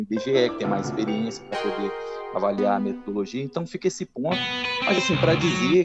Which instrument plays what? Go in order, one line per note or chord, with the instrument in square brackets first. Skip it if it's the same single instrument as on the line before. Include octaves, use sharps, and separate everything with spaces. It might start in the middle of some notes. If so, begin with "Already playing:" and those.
[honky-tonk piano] C5
D4 E4 A#4
D6
D#2 D3 B3 F4 D6 E6
C#3 A3 F#4
B3 G4 C#7 F7
[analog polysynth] F#4 G#4 A#4 D#5 G5 C6
B3
[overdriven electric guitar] B3
B4
C4
C5
C2
D2
F#3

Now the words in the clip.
IBGE, que tem mais experiência para poder avaliar a metodologia, então fica esse ponto, mas assim, para dizer